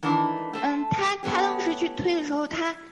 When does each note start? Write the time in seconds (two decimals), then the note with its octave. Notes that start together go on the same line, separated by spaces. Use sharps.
0.03 D#3 E3 A3 D4
0.53 A3 A4 C5
1.23 A3 B3 C#4 G4